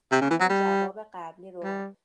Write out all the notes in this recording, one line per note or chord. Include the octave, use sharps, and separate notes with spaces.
C3
C#3
E3
F#3
G3
G3